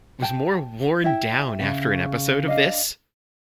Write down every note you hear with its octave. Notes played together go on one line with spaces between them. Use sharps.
G5 A5
E4 E5 G5
C#3 F#5
D4 D#5 F5